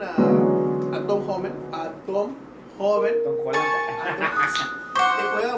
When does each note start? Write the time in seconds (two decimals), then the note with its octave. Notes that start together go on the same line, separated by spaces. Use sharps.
0.18 D3 E3 F#3 G#3 B3 C#4
2.96 A#4
3.53 G#5 A5 C#6
4.32 D#6 F#6
4.95 C5 F#5 C#6 D6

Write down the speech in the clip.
a, a Tom Homan, a Tom Joven, Tom Holland. a Tom- te juega